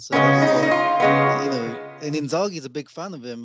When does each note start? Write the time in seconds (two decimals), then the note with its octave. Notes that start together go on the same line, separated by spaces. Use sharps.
0.12 C#3 G#3 B3 C#4
0.42 D#4
0.63 D#4
0.71 F4
1.00 C#3 G#3 B3